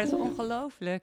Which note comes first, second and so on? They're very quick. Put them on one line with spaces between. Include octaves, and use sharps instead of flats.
D4 C#4 F4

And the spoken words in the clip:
Dat is ongelooflijk.